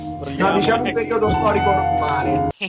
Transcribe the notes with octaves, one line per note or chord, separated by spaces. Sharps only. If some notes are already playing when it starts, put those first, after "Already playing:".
Already playing: F1 D#2 D#3 F5
F1 F2 C#3 F#5
F#5
F1 F2 D#3 A5
F#5
F5
F#5
F1 D#2 C#3 F5